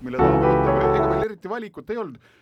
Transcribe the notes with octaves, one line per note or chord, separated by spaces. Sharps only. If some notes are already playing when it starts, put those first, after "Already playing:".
C#2 C#3 E3 F#4 A4
G4 B4
A4 C#5
F#4 A4
E4